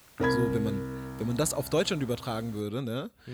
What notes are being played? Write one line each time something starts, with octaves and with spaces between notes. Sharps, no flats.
C2 A#4 B5 G#6